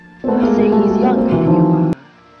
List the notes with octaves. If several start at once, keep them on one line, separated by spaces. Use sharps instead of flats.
C4
A3 B3
G#3 A#3
G#3 A#3
G3 A3
F#3 G#3
A#3 C4
A#3 C4
E3 F#3
D#3 F3